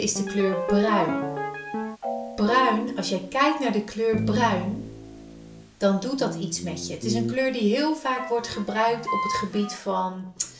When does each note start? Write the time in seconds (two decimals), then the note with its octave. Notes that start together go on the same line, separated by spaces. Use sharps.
0.15 G3
0.27 G#5
0.40 D5
0.53 C5
0.68 G#4
0.88 E4
1.09 C#4
1.22 D3
1.36 G#4
1.54 G#5
1.74 A3
2.02 A#3 B4 C#5 E5 F5 G5
2.45 C#4 F4 A#4 C6 F6
2.77 C#4
3.44 G#5 A#5 C#6 D6 G#6 A6
3.63 E6
4.13 A1 A3 D7
6.20 E3
6.56 F2
7.02 A#2
8.16 E5
8.39 B2
8.53 F4
8.68 F#5
8.88 D#3
9.07 C6
9.52 B3